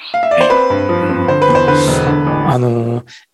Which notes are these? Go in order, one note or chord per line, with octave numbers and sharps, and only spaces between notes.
F5
E5
D5
C5
C4 B4
G2
F3
C4
D3 C5
B4
E2
C5
D3 B4
E1
D3
A1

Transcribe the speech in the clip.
はい。うん。あの、